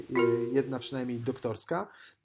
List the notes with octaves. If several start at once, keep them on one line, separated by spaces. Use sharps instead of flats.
F4 F#4 A#4